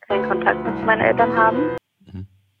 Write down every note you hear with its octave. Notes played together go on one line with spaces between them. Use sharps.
D2 B4
F3
D2
C2
C2
B2
E2 B4
F3 C5
B4